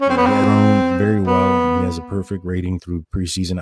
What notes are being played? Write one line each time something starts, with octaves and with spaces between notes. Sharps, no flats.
C#4
C4
B3
C4
B3